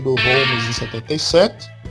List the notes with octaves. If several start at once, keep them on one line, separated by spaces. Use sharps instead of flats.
A3
A#3